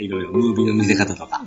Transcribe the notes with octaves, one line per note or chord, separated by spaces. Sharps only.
F#4
F#4
F#4
D4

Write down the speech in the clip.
いろいろ、ムービーの見せ方とか。